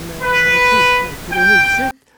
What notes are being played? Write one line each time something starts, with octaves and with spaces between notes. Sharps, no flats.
B4
G5